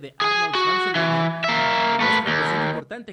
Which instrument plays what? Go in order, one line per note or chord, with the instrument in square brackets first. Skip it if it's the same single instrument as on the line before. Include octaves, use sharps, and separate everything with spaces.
[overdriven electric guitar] G#4 G#5
F#4
E3
A#3 E5
A3 B4
D#2